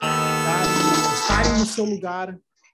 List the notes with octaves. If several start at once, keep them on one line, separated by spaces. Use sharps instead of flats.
D#2 D#3 B3 A4 E6
G#1 G#3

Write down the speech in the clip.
darem, estarem no seu lugar